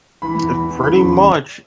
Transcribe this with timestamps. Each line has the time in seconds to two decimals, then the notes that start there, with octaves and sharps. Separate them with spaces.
0.22 E3 B5
0.43 E2
0.64 E3
0.83 C#3 B5
1.04 E2